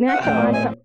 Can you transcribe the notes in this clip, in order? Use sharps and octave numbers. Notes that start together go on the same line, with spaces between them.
F#5
A2 F3 A3 C4 G5
G#5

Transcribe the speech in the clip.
Ngaco oh. ngaco.